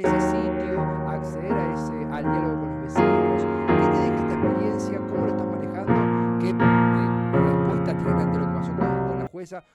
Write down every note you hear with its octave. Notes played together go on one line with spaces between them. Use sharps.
D#2 D#3 F#3
D#2 D#3 F#3
D#2 D#3 A#3
D#2 D#3 A#3
F#2 D#3 A#3 F4 G#4
F#2 D#3 A#3 F4 G#4
G#2 F#3 C4
G#2 F#3 C4
A#2 F3 A#3
A#2 F3 A#3
F2 C#3 F3
F2 C#3 F3
C2 C3 F#3